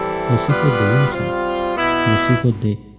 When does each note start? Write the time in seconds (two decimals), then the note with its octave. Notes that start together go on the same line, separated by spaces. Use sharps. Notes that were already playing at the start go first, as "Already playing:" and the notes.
Already playing: E3 G3 C4 E4 A4
0.47 G3 B3 F4 B4 D5
1.12 G3 C4 F4
1.76 B2 B3 E4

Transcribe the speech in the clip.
los hijos de Usa, los hijos de